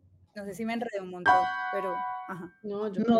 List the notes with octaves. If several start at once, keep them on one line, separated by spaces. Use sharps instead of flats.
F#5 B5 C#6 G6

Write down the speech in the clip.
No sé si me enredé un montón, pero ajá. No, yo, no.